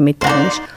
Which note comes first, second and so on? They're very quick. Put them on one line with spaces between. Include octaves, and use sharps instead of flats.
C5 F#4 D#4 D5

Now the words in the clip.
mit Englisch.